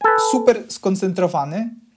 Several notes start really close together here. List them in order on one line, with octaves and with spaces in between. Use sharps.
G#5 A4 B4